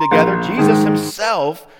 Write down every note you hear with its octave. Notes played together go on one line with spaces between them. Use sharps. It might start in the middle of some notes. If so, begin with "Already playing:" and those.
Already playing: A#5 C6
A#1
G#2 D#3 G#3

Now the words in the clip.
together, Jesus himself